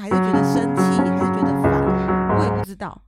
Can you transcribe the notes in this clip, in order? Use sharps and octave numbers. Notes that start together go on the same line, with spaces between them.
F#3
C#3
C#3
F#3
C#4
F#3
C#3
C#2
F#3
F#3
G#2